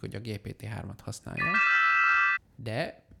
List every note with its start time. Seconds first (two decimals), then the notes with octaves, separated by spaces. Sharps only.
1.37 D6 A6 B6 D#7
1.54 F6 G6 B6 E7
1.67 E6
2.04 D6 G6